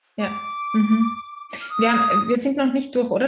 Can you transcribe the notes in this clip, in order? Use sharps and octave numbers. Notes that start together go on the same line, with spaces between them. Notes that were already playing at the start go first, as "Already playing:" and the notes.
D6
F6
D#6